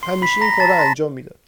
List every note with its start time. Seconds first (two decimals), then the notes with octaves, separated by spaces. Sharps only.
0.03 C6 C7
0.22 B5 B6
0.41 A#5 C6 A#6
0.60 A5 A6
0.79 C6 A#6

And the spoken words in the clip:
همیشه این کار رو انجام می‌داد.